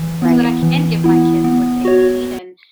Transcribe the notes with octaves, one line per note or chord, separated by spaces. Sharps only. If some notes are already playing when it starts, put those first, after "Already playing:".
Already playing: E3
B3 E4
E3
B3 E4
B3
F#4 C#5